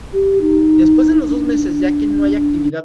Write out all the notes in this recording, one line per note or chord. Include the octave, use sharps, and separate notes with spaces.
G4
D#4
D4